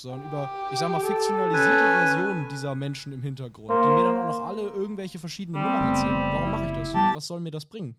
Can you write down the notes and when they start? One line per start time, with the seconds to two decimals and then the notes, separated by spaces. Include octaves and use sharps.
0.15 G4
1.03 A4
1.53 C#4 B4 G#5
3.70 A#3 C5
5.55 G3 C4
5.81 F#1 A3 B3
6.45 E4
6.94 F3 G3 B3 G4 A5